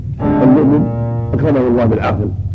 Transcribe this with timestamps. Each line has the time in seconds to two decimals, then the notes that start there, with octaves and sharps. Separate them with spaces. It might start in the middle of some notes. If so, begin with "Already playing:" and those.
0.20 F1 D3 G#3
0.55 A#2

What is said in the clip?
فالمؤمن أكرمه الله بالعقل